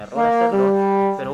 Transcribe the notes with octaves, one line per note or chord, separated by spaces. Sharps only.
A#3
G3